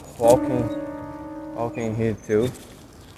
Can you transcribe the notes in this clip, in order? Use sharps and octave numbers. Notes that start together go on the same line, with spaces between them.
D4 D#4 C#5